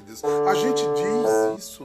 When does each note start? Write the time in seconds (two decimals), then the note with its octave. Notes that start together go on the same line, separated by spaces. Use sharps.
0.23 D3
1.24 A2